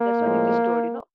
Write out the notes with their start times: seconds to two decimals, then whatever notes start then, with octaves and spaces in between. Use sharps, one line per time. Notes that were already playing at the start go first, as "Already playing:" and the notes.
Already playing: A#3
0.21 A2 F3 G#3